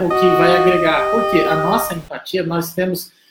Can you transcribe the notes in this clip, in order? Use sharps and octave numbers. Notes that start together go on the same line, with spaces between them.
F#4 D#5
G4